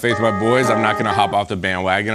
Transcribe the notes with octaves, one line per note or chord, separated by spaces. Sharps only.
G#4 D5 D#5
G#3 D4 G4
G4 A5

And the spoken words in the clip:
faith in my boys. I'm not going to hop off the bandwagon.